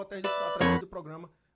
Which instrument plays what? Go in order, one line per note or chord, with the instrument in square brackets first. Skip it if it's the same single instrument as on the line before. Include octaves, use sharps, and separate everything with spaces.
[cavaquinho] B4 D5 E5
[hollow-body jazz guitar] F2 C#5 [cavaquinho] A#4 F#5 B5